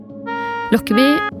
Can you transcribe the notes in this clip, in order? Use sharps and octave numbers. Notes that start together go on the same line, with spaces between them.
A#4
G#4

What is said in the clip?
Lockerbie